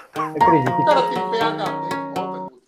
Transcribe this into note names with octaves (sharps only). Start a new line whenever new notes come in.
D#3
A#3 A#5
F3
G#4
F#3
D#3
C#4
C#4
F#3